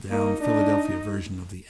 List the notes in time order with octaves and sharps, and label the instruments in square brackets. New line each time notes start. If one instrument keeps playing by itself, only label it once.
[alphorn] A#3 [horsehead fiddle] D#4
[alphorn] D4 [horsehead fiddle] D#4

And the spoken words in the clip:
down Philadelphia version of the